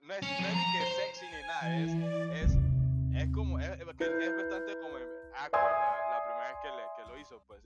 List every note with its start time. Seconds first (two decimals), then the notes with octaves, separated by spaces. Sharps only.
0.22 C#4
0.39 F2
0.54 A#5
0.80 C5
1.14 G#5
1.60 E3
1.95 D5
2.42 D#2 C3
4.00 E4 B4 G6
5.53 D5 E5 G#5 C6 D#6 G#6